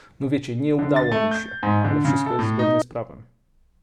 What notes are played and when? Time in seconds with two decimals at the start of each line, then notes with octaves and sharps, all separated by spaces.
0.79 D3
0.96 A6
1.12 A3
1.31 G6
1.63 G#2
1.84 D3
2.05 C#3
2.26 A4
2.39 A2
2.59 D#4